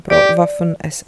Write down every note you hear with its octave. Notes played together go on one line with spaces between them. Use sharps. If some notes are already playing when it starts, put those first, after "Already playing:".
G4 D5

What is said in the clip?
pro Waffen SS.